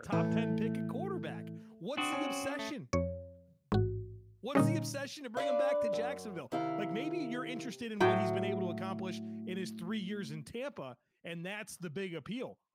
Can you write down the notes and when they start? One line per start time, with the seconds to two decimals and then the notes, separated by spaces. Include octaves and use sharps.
0.12 A2 E3 A3 E4
1.97 C4 D4 F#4 D#6
2.12 C#4
2.59 A3
2.93 F2 C#5
3.72 A1 G#2 F#4
4.55 A#2 D3 G3 C#4 D#4
5.37 D4 B4 D5 F5
5.93 F#2
6.52 C3 D#3 E4 F5
8.00 A2 F#3 G5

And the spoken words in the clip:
a top ten pick at quarterback. What's the obsession? What's the obsession to bring him back to Jacksonville? Like maybe you're interested in what he's been able to accomplish in his three years in Tampa, and that's the big appeal.